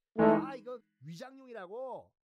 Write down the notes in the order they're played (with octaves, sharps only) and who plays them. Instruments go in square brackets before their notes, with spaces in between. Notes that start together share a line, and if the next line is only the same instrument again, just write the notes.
[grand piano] E3 G#3 D#4 [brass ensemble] A3